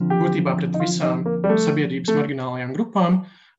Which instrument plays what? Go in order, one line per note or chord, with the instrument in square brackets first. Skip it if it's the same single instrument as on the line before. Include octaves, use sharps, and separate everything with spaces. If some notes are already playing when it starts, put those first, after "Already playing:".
Already playing: [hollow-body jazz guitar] F2 D3 F3
[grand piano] G4
D#4
F4
D#4
A#3
G3
A3
A3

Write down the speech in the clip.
būtībā pret visām sabiedrības marginālajām grupām,